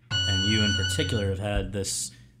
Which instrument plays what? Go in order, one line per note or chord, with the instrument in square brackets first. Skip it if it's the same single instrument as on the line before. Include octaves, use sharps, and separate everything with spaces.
[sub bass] F#2 [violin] F#6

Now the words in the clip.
and you in particular have had this